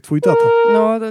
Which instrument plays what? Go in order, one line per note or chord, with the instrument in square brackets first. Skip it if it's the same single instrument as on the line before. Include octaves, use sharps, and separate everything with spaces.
[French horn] A#4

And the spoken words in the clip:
twój tata. No,